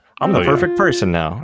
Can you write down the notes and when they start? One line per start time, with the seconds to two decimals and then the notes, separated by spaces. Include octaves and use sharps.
0.21 C4
0.44 F4